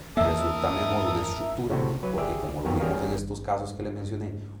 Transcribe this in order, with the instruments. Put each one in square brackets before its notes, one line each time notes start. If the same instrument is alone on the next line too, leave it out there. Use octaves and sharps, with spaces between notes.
[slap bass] E2 A#3 [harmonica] A#4 A5 D#6 [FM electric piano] D#5 E5 E6
[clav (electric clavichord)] A2 C3 F#4
F#3 B4
G4 G#4 D5 E5
G1 F2 B3 F#4 A#5
G3 C#4 F#4 G#4 A#4 F5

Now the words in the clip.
resulta mejor una estructura porque como lo vimos en estos casos que le mencioné,